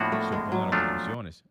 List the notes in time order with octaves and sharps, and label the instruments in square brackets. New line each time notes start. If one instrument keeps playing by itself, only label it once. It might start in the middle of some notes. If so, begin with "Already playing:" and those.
Already playing: [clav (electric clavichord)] A2 F3 A#3 D4 F#4 [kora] B3
[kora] A3
G#3
F#3
[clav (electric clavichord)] A#2 F3 A3 D4 F4